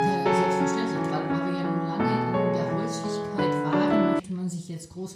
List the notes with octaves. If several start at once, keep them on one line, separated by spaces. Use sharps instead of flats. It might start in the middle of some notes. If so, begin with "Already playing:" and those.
Already playing: C#3 G#5
F#3 A4
C#4
E3
C#4
E3
B2 A4
G#3 C#5
E3
G#3
D3 B4
F#3 D4
E4